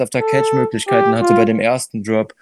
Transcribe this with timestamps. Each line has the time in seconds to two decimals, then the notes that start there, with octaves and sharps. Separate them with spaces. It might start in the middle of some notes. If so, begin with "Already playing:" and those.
0.20 A4
0.88 G4
1.21 F4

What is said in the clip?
after Catch Möglichkeiten hatte bei dem ersten Drop.